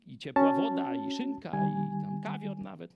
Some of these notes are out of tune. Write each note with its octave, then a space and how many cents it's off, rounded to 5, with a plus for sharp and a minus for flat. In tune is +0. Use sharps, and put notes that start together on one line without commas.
C#4 +0 F#4 +0 A5 +0
D#3 -30 G3 +0 G#5 +0